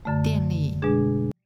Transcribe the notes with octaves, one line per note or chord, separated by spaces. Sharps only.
F#2 D3 A3
B2 G#3 D4 G#4